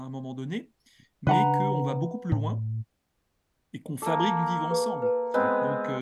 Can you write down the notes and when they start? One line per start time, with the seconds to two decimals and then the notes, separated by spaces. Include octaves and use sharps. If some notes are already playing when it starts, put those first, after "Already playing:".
1.27 C#3 D4 B4 F#5 A#5
2.32 A2
4.02 A#3 A4 D6
4.70 G#4 B4
5.02 B4 A5
5.34 G#3 B3 C4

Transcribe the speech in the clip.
un moment donné, mais qu'on va beaucoup plus loin et qu'on fabrique du vivre ensemble. Mm. Donc,